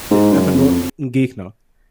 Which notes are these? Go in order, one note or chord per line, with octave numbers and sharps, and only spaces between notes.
G#2
F#2
F2